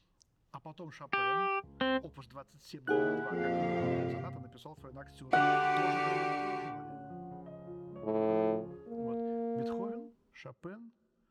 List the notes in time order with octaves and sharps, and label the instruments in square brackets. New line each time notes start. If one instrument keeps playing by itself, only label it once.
[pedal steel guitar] G4
C4
[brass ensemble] D#2 [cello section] E4 [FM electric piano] G#4 F#5 F#6
[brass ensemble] F2 [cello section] A#2 G4 F5
[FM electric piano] G2 C3
[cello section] D3 F#4 G4 [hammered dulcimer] F#5
[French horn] A2
A#3